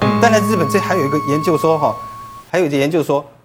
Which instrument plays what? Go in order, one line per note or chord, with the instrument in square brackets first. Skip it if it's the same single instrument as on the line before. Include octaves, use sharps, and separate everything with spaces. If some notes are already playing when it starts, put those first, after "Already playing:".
[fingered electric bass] A2 [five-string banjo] G#3 [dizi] C#6